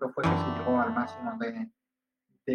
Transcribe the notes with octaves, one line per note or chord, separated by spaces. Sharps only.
F#2 D3 E3 G3 A3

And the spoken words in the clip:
que fue que se llegó al máximo de,